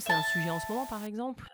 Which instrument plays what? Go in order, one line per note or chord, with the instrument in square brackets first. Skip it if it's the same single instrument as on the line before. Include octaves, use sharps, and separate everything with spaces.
[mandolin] E5 A5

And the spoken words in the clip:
C'est un sujet en ce moment, par exemple?